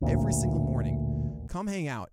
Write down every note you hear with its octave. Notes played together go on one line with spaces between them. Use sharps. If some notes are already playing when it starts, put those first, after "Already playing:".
A1 D2 A#2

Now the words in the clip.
every single morning. Come hang out.